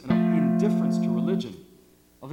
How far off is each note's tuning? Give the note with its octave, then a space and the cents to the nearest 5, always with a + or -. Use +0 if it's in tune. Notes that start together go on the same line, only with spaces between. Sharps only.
F3 +10 A3 +15